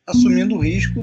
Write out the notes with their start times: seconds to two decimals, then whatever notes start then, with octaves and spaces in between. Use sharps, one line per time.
0.14 B3
0.61 A#1